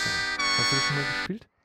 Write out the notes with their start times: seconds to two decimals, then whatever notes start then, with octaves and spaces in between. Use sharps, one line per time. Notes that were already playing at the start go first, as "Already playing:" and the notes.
Already playing: B3 D#4 G4
0.38 G3 B3 D4 C#6